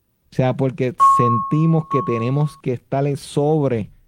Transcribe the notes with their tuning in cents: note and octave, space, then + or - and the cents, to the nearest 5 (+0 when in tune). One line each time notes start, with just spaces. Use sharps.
C#6 -30
C#6 -10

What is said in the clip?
sea, porque sentimos que tenemos que estar sobre